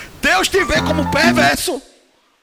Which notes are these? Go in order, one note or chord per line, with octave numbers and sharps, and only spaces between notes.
D6
F2
A5
B2
B1